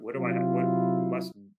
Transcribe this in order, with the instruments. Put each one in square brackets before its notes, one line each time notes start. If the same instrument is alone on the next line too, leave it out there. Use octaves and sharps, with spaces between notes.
[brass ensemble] C3 F#3 E4 F4